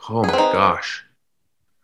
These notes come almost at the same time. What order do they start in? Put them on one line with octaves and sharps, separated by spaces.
G#4 B4 C4 D#4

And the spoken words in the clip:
Oh my gosh.